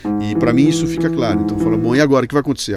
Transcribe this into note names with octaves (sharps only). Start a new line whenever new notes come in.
G#2
E3
E3
E3
G#2
E3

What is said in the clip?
E para mim isso fica claro. Então fala, bom, e agora o que vai acontecer?